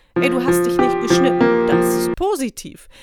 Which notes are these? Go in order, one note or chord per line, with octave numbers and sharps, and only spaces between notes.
F3
F3
G4
F3
A#3
F3